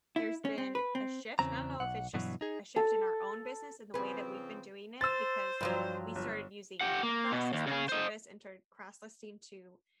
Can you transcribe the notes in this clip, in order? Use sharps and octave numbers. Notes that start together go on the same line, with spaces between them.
E4
C#4
C4
B4
C4
E2 C#3 C4 A#5
B1 F#5
G2 B2 E3 F#3
D#4 G#4
A4
C#3 F3 C4 G#4 B4
C5 E6 A6
G2 F3 F#3
G1
G4 F#5
A#3
B2
D#2
C#3 G#4
C5 D#5